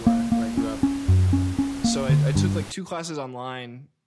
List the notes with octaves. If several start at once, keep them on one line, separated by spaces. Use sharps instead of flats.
A#3
A#3
C#4
C#4
F#2
C#4
C#4
A#3
D3
G2